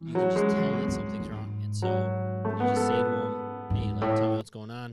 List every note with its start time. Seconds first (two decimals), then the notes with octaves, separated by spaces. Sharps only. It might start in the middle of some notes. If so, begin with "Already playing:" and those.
Already playing: E3
0.15 F#3
0.36 G#3
0.57 C#3
0.73 B2
0.88 G#2
1.20 G#2
1.82 F#3
2.45 A3
2.60 B3
2.76 A4
2.92 B4
3.70 G#2
4.01 A2